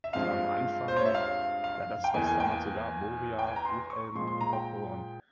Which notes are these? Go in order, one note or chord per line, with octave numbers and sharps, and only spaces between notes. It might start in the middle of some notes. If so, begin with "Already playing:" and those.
E5
G2 F3 G#3 C4 F5
C5
C#5
E5
F5
F5
G5
E2 E3 A#3 G#5
G#5
G5
G#5
G5
G#5
A#5
C6
C#6
A#2 F3 G#3 C6
C6
A#5
G5